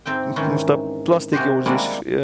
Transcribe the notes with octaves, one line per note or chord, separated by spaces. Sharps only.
G#2 C4 E5 G5
G#2 D#3 E3 C4 C#4
C3 G#3 F#4 G4 C5
G3 G#3 A#3 D4 E4 F#4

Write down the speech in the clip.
most a Plastik Józsi is